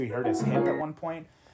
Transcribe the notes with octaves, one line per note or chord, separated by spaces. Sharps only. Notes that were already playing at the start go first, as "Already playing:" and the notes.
B4
E4 F#4
A#2 C#3 G#3 A3
C#4 D#4 F4 G#4 A#4 C#5
A#6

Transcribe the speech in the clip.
He hurt his hip at one point.